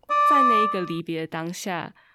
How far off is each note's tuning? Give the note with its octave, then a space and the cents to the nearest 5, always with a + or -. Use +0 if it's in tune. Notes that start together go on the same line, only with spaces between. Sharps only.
D5 +0 D#6 +20